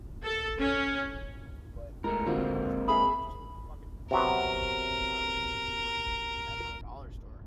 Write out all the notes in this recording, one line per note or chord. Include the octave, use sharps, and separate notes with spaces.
A4
C#4
A2 G#3 A#4
D3 G#3 A#3 C4 F4 F#4
G#4 E5 B5 D#6
C3 F#3 B3 A#4